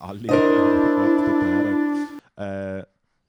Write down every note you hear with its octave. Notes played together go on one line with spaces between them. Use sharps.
D4 E4 A#4 C5 D#5